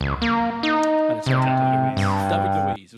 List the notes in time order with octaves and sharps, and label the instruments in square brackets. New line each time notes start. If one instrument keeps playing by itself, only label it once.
[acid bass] C#2
A#3
D#4
C3
G2